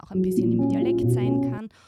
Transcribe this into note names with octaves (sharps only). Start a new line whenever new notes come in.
F#3
A#2
C#4
F4
B2
C#4